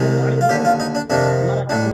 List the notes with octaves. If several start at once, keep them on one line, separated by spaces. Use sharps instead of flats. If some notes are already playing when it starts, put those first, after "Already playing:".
Already playing: C2 C3 D#3
F4
D#2 D3 G4
F4
D#4
D4
F2 C3 D#3 D4
A2 D4